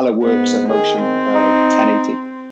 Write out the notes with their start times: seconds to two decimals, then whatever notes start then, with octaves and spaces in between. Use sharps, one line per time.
0.23 G#2 B3
0.69 D#3 G#4
0.99 C4
1.35 D#4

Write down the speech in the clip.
works at Motion uh, 1080,